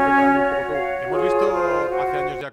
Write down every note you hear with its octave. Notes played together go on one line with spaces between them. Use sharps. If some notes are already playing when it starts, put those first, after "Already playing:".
Already playing: C#4 F#4 C#5
F#4 C#5
F#4 C#5 F5
F4 G#4 C#5
F4 C5
F#4 C5